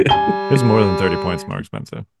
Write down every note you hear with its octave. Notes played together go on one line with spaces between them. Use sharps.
G3 G#5 G7